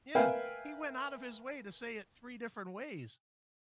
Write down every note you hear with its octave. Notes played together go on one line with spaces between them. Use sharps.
A#4 B4 E5 F5 G5 G#5